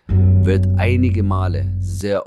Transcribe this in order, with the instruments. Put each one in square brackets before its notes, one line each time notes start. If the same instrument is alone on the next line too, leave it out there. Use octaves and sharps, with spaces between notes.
[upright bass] G1 F#2